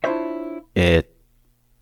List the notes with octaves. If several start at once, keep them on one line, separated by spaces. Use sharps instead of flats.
D4 E4 F4 C5 C#5 E5